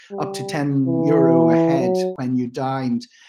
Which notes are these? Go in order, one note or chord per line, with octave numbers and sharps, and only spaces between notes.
G3
E3
F#3